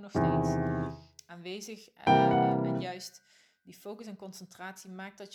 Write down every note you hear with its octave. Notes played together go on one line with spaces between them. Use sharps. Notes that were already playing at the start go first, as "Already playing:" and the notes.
E2 C3 D#3
C3 E3 G3 A#3 G5
F#5